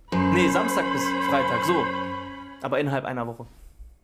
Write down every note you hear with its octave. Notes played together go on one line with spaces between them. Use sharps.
F#2 C#4 C5 B5